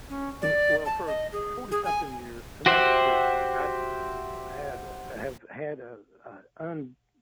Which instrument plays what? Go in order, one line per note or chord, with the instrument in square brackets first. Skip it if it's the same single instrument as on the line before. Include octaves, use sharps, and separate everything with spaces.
[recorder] C#4
D5
A5
D#5
G#4
G#4
G#5
[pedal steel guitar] F#4 G4 C5 E5 F#5